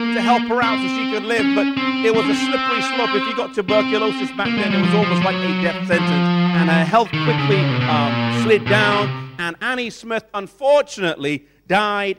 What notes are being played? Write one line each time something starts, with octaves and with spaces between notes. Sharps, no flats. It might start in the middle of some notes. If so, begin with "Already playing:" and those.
Already playing: A#3
C4
C#4
C4
C4
C#4
C4
C4
A#3
G#3
G3
F3
F3
F#3
F#3
F3
D#3
D3
C#3
D3
C#3
B2
B2
A#2
B2
C3
C3